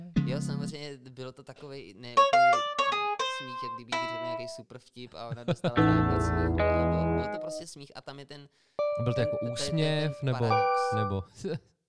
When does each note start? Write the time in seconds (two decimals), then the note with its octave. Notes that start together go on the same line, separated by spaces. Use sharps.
0.16 C#3 F3 G#3 B3
2.17 C#5
2.33 F5
2.53 D5
2.79 C#5
2.92 G#4
3.19 C5
3.92 E4
5.77 A1 E2 A3 D#4 B4 F#5
6.60 G#3 D#5
8.79 D5
10.51 B4 G5 D6